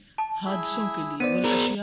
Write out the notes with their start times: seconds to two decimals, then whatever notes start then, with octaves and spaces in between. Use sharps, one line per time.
0.18 A5
0.46 E4 G#4 E5
1.20 B3 C5 D5 D#7
1.44 A#3 G#4 A#4